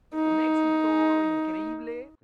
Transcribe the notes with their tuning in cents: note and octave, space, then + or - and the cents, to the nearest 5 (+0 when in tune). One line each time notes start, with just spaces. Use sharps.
D#4 +15